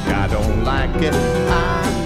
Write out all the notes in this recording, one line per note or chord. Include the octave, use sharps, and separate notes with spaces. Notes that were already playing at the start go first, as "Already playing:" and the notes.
G#2 F3 G4
F#4
F4
E4
F4
E2 B2 F#3 F#4
G4
G4
F#4
G4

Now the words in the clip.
God don't like it, I